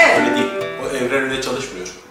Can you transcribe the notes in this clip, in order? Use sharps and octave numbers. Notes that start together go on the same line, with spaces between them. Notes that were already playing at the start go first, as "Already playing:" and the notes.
G3 D4
G3
E3